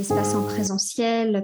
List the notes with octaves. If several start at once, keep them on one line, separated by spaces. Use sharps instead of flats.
G#2 G#4